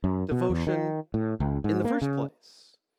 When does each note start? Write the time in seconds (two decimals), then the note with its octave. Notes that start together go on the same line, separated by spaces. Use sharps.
0.04 F#2
0.31 B2
0.50 E2
0.67 D#3
1.14 A2
1.40 C#2
1.64 G#2
1.85 A#3
2.02 C#3